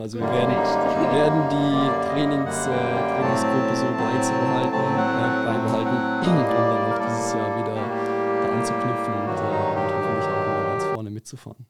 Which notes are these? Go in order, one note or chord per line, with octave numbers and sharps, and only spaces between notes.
F#2 D3 G3 A#3
D#4
F#2 D3 G3 A#3
F#2 D3 G3 A#3 D5
D5
D#5
F#2 D3 G3 A#3 F#5
G5
G5
A2 F#3 A3 C4 A5
A2 F#3 A3 C4
A2 F#3 A3 C4 A5
F#5
F#5
A2 F#3 A3 C4
F#5
A2 G3 A#3 D#5
D5
D5
A#4
A2 G3 A#3 A4
A2 G3 A#3 G4
F#4
G4
A2 G3 A#3
G2 D#3 F#3 F#4
D#4
G4
G2 D#3 F#3
D#3 F#3